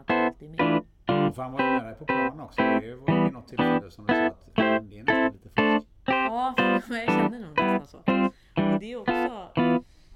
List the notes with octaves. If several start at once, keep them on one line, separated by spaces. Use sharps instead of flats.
B3 E4 A4 C5
E3 A3 D4 F4 B4
D3 G3 D4 F4
C4 G4 B4
C4 G4 B4
A3 C4 E4 G4 B4
E3 G3 B3
E3 B3 D4 G4
B3 E4 A4
A3 E4 G4 C5
C4 E4 A4
A3 D4 A4 C5
C4 G4 C5
G3 B3 F4 C5
E3 G3 B3 D4 A4
G3 B3 E4 B4
G3 C4 F4 C5
E3 G3 D4
B3 F4 A4
E3 B3 F4